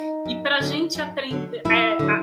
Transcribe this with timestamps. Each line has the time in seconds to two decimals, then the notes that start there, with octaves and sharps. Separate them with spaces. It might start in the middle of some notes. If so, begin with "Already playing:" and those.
Already playing: D#4
0.26 F#2
0.60 D3 F#3
0.95 F#2
1.31 D3 F#3
1.65 F#2 E4
1.99 D3 F#3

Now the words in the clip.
E para a gente aprender, é,